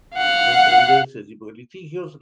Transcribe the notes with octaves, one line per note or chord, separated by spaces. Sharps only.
F5 F#5